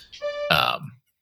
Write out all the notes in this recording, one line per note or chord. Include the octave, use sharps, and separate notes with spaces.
D5